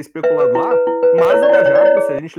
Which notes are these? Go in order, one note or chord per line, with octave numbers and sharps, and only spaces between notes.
B4 E5
B4
E4
B4
E4
B4
B4 E5
E4 C#5
D5
E4 C#5
E4 C#5
D5
E4 C#5
G#4